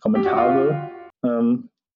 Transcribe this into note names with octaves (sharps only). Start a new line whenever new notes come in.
G4
F#4
F4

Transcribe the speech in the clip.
Kommentare ähm,